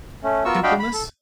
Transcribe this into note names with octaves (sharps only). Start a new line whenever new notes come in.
A3 C#4
B3 F4 F#4 A#4 C#6 E6
D4 F#4 D#5 F5 G5 B5
B5
A4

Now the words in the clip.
simpleness.